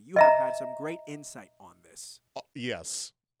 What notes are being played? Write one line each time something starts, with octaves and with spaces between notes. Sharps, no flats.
D#5 E5 A#5